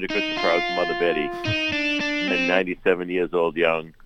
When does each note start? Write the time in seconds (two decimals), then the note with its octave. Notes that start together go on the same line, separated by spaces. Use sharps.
0.10 D#4
0.37 F4
1.45 D#4
1.72 D4
2.00 D4
2.28 C4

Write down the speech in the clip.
DeCristofaro's mother, Betty, 97 years old, young.